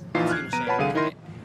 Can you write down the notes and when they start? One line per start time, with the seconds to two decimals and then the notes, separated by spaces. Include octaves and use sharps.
0.15 A#1 E3 D#4 F4 C7
0.29 F6 F#6 G#6
0.53 B3 A#5 D7 D#7
0.67 B4 C#5 F#5 A5 B5
0.78 C2 D3 G#4 F5 D#7
0.94 D#3 D#4 E4 A#4 C6 A#6